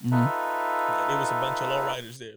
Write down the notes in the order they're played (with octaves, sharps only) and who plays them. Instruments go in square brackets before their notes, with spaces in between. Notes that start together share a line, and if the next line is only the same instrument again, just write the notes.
[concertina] D#4 F4 A4 B4 E5